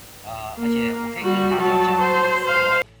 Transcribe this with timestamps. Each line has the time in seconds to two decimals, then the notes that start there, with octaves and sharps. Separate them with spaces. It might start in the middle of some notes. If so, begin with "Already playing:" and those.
0.58 A#3
1.22 G3 F#4
1.57 F#3 A5
2.01 C5
2.44 C5 F5